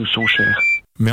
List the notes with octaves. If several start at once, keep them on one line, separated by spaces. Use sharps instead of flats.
B6
G#6
D7